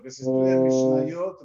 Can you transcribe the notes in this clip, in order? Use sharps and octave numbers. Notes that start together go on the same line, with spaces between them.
C3